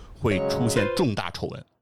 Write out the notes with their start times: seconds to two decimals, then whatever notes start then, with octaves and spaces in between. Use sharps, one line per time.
0.31 C#3 F#3 G#3 C#5
0.76 F4 B4 C5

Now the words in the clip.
会出现重大丑闻。